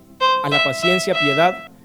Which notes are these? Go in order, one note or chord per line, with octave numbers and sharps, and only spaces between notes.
C5
E5
E5
E5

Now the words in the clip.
a la paciencia piedad,